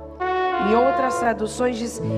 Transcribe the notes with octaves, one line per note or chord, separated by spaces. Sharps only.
F#4
F4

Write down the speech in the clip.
Em outras traduções diz: